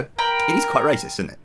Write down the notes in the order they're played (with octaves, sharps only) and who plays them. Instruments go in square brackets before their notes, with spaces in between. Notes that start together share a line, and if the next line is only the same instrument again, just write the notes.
[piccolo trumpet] A#4 [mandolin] G5 A#5 B5